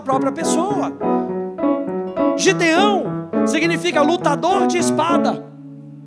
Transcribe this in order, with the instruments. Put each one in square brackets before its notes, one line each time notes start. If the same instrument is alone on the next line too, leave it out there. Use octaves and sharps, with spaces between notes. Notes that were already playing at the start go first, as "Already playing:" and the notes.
[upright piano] C#3
F#3 B3 E4 G#4
C#3
F#3 B3 E4 G#4
F#3
C#4 E4
F#3
C#4 E4
E3
A3 C#4 G#4
E3
A3 C#4 G#4
E3
B3 F#4
E3
B3 F#4
B2
A3 C#4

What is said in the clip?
própria pessoa. Gideão significa lutador de espada.